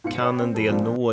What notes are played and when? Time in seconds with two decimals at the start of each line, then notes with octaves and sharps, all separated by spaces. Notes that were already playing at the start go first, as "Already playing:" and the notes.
0.04 G#2 B2 F5 C#7
0.20 B4 C#5 D5 G5
0.41 C4
0.55 F2 G#4 A4
0.68 A#2 F3 G#3 C4 D4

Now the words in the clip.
kan en del nå